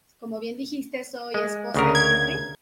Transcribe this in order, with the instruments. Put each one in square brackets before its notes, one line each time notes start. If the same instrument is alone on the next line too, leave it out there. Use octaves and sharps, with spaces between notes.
[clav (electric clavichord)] G#3
D2 C#3 A#4
[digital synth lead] G#6